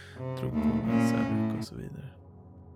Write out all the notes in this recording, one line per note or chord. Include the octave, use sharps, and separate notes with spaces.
C3
D#2 A3
A#2 C#4
A2